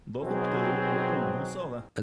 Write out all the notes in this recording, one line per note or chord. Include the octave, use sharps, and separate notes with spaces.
B2 F#3 C4 D#4 G#4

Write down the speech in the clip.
Da lukter det jo òg Obos av det.